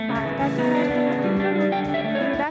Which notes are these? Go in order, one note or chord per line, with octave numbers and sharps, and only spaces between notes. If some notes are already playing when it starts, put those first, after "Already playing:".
Already playing: A3
C#3
E3
C#3
B3
D4
B3
C#3
G3
D4
G3
D3 G5
D3
E5
A3
C#5
E4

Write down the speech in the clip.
भारताच्या राष्ट्रपतींकडून क्रीडा